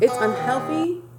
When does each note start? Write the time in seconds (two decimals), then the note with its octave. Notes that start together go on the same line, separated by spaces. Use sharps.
0.08 B3 G#5 C#6 D#6
0.36 D#2 G#4 G5 D#6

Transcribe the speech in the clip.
It's unhealthy.